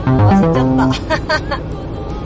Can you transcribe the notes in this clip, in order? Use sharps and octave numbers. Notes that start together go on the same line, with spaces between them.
C3
G#2
G3
E3
C3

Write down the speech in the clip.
忘れちゃった。